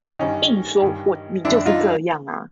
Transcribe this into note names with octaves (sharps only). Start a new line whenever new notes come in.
G2 D#3 C#4 D#4
G2 D#3
F#2 D#3 D4 E4
D#4 F4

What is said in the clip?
硬说，我你就是这样啊。